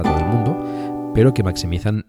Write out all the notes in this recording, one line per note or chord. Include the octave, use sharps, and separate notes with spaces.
B2 B3 D4 G4 A5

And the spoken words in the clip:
a todo el mundo, pero que maximizan